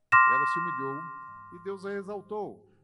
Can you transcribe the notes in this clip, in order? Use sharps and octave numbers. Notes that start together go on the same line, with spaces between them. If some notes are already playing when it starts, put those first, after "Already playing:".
C6 D6 F6 A#6 E7